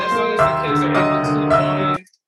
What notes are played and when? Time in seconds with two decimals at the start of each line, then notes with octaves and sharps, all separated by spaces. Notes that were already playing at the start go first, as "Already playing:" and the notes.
Already playing: F#3 C5 C6
0.11 A#3
0.39 D#2 E5 E6
0.67 D3
0.95 F#3 D#5 D#6
1.23 D3
1.50 D3 E5 E6
1.79 F#3